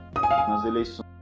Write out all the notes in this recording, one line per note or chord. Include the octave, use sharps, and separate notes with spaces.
D#6
G#5
F5
G#5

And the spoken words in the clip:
nas eleições